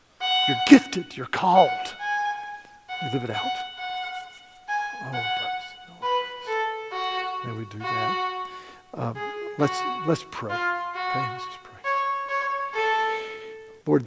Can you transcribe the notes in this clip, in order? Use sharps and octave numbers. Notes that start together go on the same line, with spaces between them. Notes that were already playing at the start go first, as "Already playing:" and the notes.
F#5
F#5
G#5
F#5
F#5
F#5
G#5
F#5
B4
A4
F#4
F#4
G#4
F#4
F4
F#4
C#5
C#5
A4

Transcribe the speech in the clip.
You're gifted, you're called. You live it out. Oh, brothers, oh, please. May we do that. Uh, let's, let's pray. Okay, let's just pray. Lord,